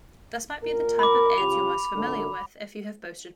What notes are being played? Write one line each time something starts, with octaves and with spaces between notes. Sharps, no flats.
A#2 A#4
B5 D6
C#3 F4 G4 F7
F#2 A#2 D3